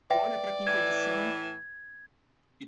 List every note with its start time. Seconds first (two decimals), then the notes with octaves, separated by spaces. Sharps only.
0.10 B4 D5 E5 G5
0.67 A2 E3 G#6